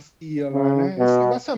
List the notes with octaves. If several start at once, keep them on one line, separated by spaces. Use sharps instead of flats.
C#3
B2